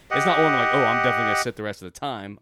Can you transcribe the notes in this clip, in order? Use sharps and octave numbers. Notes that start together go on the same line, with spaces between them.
G4 D#5 F#5